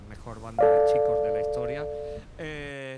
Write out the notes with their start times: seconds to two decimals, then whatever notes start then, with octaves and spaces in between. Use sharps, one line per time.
0.59 A4 D5 F5